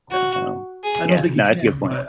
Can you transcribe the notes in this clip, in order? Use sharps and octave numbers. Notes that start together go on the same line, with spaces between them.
F#4
G#4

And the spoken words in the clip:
Yeah. So, I don't yeah, think you no, can, that's a good point.